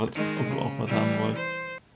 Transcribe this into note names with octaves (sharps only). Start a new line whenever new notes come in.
D#3 G#3
C#3
E3 G3
C5